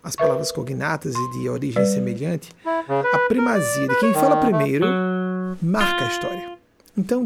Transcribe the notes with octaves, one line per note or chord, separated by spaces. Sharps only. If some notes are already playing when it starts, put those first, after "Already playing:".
A#4 B4 E5 C#6
C6
G3 B4 D5
E4
C#3
B4
A#4
D5
B4
C#5
D#3
A3
F#3
F4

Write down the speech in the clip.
as palavras cognatas e de origem semelhante, a primazia de quem fala primeiro marca a história. Então